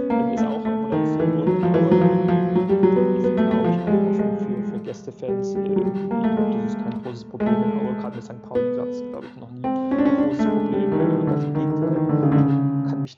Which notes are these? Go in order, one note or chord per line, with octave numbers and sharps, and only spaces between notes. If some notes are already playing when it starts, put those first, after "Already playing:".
Already playing: B3 C#4
A#3
A3
A3
D#3
E3
F#3
F3
E3
F#3
F3
F3
F#3
G3
F#3
B3
B3
A3
A3
F3
G#3
G3
G#3
G3
G3
G3
F#3
G3
A#3
A3
G#3
G#3
A3
B3
C4
C#4
D4
C#4
D4
A3
G#3
G3
D#3
E3
D3
D#3
D#3
E3
D#3
D3
C#3
D3
C#3